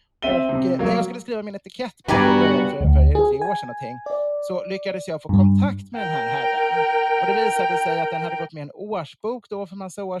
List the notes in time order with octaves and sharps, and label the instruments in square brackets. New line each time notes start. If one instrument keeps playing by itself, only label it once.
[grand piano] C4 E5 D#7 G7
C3
F#3 A#3
[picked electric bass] G2 [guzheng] G3 D5 G#5 [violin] B3 F#4 [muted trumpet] A#5
[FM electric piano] D2
G#4
G#5
D5
G2
[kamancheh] A#4 G5